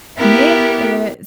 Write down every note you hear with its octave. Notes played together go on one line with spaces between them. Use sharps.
B3 E4 G4 A#4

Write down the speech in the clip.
Mais euh,